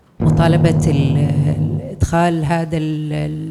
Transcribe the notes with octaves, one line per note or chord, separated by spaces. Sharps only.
G1 A#2 D#3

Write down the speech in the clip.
مطالبة إدخال هذا